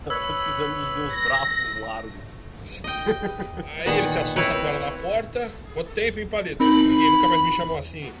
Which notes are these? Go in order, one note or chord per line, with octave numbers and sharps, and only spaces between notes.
B4 C#5 B5 E6
A#6
D#5 G5
A#2 D#3 B3 F#5
C4 E4 B4 C#5
C4 D#4 A#4 B5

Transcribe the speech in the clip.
Ela tá precisando dos meus braços largos. Aí ele se assusta com ela na porta. Quanto tempo, hein, Palito? Ninguém nunca mais me chamou assim.